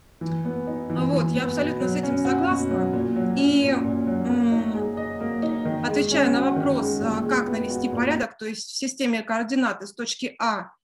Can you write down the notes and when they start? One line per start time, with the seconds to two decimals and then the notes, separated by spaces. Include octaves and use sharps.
0.21 E3
0.45 B3
0.67 D#4
0.90 E3
1.13 E3
1.34 B3
1.58 B2
1.80 F#3
2.03 C#4
2.25 F#4
2.49 B2
2.71 F#3
2.93 A#2
3.16 F#3
3.38 C#4
3.62 A#2
3.84 A#2
4.07 F#3
4.29 A#3
4.51 D#4
4.75 G#4
4.97 D#5
5.20 A#3
5.42 D#4
5.65 D#3
5.88 G#3
6.11 C#4
6.33 F#4
6.56 D#3
6.78 G#3
7.01 A#2
7.23 G#3
7.46 B3
7.70 F#4
7.92 A#2